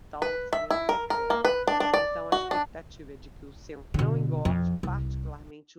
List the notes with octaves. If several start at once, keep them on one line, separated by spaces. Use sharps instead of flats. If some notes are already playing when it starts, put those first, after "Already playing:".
B4
E5
E4
A#4
A#4
A#3
B4
D4
D4
D5
F#4
D4
B2 D3
F2
C2